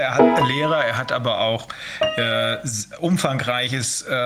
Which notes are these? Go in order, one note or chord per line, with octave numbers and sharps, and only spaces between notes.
B3 E4 G#4 A#4
B5 F7
D#5 F7